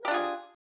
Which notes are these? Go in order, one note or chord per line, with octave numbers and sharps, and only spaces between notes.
D4 F4 G4 G#4